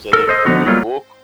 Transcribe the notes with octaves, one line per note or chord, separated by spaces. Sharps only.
A4 A#4
A4 C5 D#5
D3 F3 B3 D#4 F4 F#4
F#3 G3 A3 A#3 F4